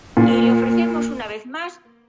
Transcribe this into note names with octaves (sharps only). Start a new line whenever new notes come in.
A#2